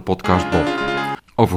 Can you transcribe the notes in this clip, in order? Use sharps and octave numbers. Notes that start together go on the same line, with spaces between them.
G#3 G#4
D4
C#3 F4
C#3 D4
C#3 F4
F4
G#3
F4
C#3 G#4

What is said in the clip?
podcast Bob, over